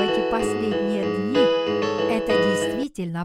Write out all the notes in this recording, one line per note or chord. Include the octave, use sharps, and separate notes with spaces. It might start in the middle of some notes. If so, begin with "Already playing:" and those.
Already playing: F#4 A4
E3
G#2
E3
G#2
E3 G#4 B4
G#2
A4 C#5
E3
G#2 B4 D#5
E3